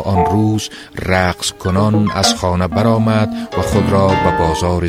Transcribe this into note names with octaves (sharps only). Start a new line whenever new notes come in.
A4 F5 F#5 A5
C#6 F#6
D3
G#2 E3
C6 G#6 B6
A#3 B3 D5 G5 F6 B6
A#3 E5 F#5
B2 G#4 C#5
C3 F#3 G3 A3 C4 D4
B1 D#3 F3 D#4 A#4 F5 A5
A5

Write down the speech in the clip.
آن روز رقص کنان از خانه برآمد و خود را به بازار